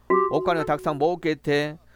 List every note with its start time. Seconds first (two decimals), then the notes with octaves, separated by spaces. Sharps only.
0.10 F#4 G4
0.56 A4